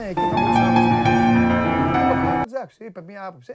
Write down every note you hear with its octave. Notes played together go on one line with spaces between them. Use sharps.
F3 A5
A#2
G#5
A#2
G5
F3
F3 G#5
A#2
A#2 G5
F3
F2
F2
E3
C3
F2 F#5
F2
E3